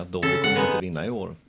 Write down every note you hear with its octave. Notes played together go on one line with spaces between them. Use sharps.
C#3 A4
F#5
G#3 B3 D#4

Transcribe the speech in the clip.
att Dovi kommer inte vinna i år.